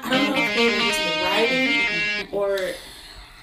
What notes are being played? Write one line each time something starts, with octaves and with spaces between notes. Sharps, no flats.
G#3
A#3
G#3
A#3
G#3
A#3
D#4
C4
A#3
G#3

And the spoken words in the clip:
I don't know if maybe it was the writing or